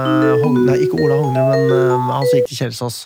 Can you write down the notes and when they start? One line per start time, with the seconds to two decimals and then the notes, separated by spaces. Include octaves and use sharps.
0.05 D#4
0.22 A4
0.44 B3
0.56 F#4
0.98 A#4
1.24 G#5
1.35 E5
1.53 A#4
1.69 F#4
1.90 A5
2.22 B4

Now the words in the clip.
Hong, Nei, ikke Ola Hognrud, men eh, han som gikk til Kjelsås.